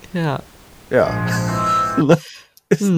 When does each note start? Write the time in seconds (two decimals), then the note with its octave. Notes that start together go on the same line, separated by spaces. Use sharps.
1.03 A#1 G#2 F3 G#3
1.48 E3 C4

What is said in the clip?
Ja. Ja. Ist Hm.